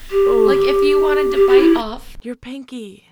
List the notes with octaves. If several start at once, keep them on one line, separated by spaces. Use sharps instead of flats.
G4
G4
G4
E4